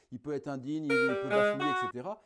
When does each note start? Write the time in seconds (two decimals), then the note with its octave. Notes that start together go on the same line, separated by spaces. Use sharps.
0.89 A#4
1.09 G3
1.31 G#3
1.60 F#4